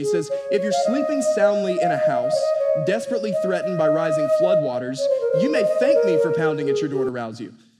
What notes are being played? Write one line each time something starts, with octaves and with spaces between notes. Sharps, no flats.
G#4
C#5
C#5
F5
D#5
D#5
F5
D#5
F5
D#5
C#5
D#5
C#5
D#5
D#5
C#5
C5
A#4
C5
D#5
D#5
C#5
A#4
G#4
G4